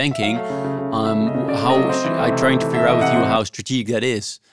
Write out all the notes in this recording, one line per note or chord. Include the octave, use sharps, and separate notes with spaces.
E5
F#3 F5
A3
C#3
C#3
C#3
A3
C#3 E5
C#3
D#5
C#3
C#3 D5
A3
D#5
F#3
C4
E3
A3
C3
A3
E3
A3 E5
E3 D#5
C3 F#5
C4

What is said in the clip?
banking. Um, how I trying to figure out with you how strategic that is.